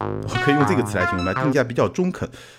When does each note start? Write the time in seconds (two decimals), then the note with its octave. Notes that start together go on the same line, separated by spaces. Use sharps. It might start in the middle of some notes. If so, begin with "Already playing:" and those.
0.01 G#1
0.35 F#4
0.60 G#2
1.01 F4
1.19 E6
1.36 C3